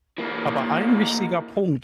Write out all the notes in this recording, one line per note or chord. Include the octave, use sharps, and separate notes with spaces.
E3 A#3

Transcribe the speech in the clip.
Aber ein wichtiger Punkt,